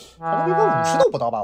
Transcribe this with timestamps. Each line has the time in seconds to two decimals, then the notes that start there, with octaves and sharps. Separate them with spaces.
0.19 E3
0.48 E3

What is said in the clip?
传球评分五十都不到吧？